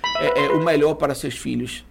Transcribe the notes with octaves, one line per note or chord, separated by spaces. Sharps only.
B5
E5
B4
C6
B4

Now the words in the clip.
é, é, o melhor para seus filhos.